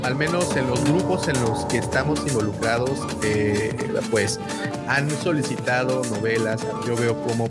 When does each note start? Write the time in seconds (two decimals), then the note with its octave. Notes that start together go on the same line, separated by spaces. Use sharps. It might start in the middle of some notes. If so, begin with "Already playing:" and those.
Already playing: E1
0.10 E2
0.42 E1
0.73 D3
1.04 E1
1.35 E2
1.66 E1
1.97 D3
2.28 E1
2.59 E2
2.90 E1
3.22 D3
3.52 B2
3.83 A3
4.14 A4
4.46 D4
4.77 B2
5.08 A3
5.39 A4
5.70 D4
6.01 B2
6.32 A3
6.63 A4
6.94 D4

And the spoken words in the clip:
al menos en los grupos en los que estamos involucrados, eh, pues han solicitado novelas. Yo veo como,